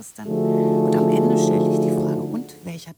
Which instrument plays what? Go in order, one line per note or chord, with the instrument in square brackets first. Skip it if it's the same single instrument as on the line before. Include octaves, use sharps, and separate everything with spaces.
[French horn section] D3 F3 A3 D#4 F#4 G#4